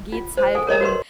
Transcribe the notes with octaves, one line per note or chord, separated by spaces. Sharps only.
F4
C5
A4 G#5
A#4 C#5 D#5 A#5
F#4 B4 C6